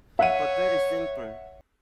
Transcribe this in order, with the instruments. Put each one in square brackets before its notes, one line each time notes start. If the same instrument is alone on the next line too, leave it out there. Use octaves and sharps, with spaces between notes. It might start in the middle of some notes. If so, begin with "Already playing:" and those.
[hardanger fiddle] C#5 [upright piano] E5 F#5 D#7